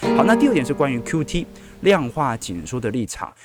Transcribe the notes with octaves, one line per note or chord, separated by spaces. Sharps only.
G3 A#3 G#4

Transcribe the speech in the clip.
好，那第二点是关于 QT 量化紧缩的立场。